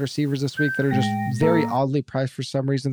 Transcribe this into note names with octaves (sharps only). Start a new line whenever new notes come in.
G6
A2 G#3 G5 A#6
A#3 A4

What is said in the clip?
receivers this week that are just very oddly priced for some reason.